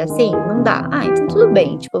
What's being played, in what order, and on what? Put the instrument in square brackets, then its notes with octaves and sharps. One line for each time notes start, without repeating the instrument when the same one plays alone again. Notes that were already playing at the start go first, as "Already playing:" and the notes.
Already playing: [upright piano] D#3
G#3
[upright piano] E2 [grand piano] G#4
[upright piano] C3
E2
[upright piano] E3 [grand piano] G4
[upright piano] E2
[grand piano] G4
[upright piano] C3